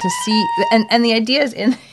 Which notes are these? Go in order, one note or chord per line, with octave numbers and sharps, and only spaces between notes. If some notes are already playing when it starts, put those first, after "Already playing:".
A#5
B5
G6
A#5